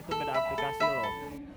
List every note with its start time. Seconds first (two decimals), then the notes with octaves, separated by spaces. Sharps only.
0.11 A4
0.34 E5 B5
0.58 A4
0.80 E5 B5
1.03 A4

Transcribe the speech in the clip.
Itu beda aplikasi loh.